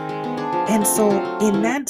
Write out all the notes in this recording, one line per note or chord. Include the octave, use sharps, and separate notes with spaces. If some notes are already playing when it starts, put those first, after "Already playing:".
Already playing: D#3 C4 G#4 A#4
G#3
B3
D4 G#4
F3
A3
C4
F#3 G4
F#3 F4
A3
C#4
E3 E4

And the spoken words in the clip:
And so, in that